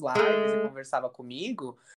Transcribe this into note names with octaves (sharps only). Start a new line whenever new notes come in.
G#3 A3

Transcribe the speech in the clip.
lives e conversava comigo,